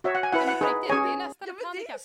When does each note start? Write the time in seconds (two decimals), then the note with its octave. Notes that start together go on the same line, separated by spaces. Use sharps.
0.04 F#4 C#5 E5
0.15 F#5
0.23 G#5
0.33 E4 B4 F#5
0.47 F#5
0.61 D#4 G#4 B4
0.90 C#4 G#4 C#5 G#5